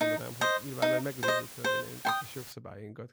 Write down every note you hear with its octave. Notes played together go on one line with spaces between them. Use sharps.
D#4
C5 D#5
D#4
C5
D#5
C5
G5 C6 D#6